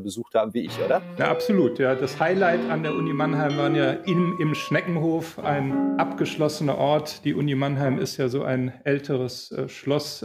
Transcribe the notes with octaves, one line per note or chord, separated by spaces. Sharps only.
A#2 D#4 A#4 C#5 A5
F3
B4
G4
D3
A#3 F4 G4 B4 C5
B3 C#4 D4 G#4
E4 F#4 A#4 F5 F#5 D#6
C5 D5 C#6
G#1 G#4 G5
F#3 G#3 C#4
C3 F3 D4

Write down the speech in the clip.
besucht haben wie ich, oder? Ja, absolut. Ja, das Highlight an der Uni Mannheim waren ja im, im Schneckenhof ein abgeschlossener Ort. Die Uni Mannheim ist ja so ein älteres äh, Schloss.